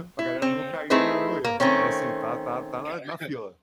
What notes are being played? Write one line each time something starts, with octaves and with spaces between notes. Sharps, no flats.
E4
C4
A3 C4 D#4 E4 G#4 B4
A#3
D#3 A3 C4 C#4